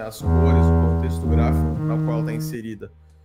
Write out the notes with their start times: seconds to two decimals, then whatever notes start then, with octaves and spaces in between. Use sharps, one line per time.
0.23 E2
1.24 D#2
1.79 D#3